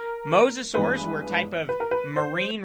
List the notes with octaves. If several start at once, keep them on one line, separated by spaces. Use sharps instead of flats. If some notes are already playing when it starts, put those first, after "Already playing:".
Already playing: A#4
G2 E3 G#3 B3 B4
B4
A#4
B4
C5